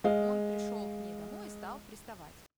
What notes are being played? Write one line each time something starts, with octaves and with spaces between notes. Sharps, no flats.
G#3 D#5 F5